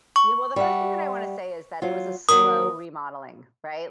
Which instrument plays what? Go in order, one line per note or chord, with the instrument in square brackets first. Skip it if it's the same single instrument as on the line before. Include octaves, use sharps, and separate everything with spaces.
[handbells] C#6
[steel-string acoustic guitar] G3 E5 F#5
F#3 F4
[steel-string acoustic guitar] D#2 F#3 A#4 [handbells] D#6